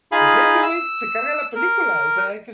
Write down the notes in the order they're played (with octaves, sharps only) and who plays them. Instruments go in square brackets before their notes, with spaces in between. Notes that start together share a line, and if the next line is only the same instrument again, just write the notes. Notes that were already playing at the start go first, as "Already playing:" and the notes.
[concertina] D#4 F4 G#4 F5 G#5 B5
E6
A#4